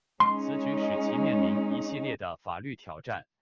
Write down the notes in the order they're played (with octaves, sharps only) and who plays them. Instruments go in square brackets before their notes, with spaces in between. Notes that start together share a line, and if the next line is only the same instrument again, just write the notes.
[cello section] G#3 C#4 D#4 [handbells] C6